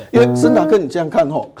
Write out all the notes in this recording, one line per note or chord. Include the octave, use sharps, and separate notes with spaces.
B2
D#4